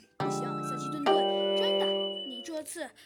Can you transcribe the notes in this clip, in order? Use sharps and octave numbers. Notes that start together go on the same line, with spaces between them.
D3 F3 G3 G#3 E6
G3 F4 G4 A#4 C#5 D#5 G5 F#7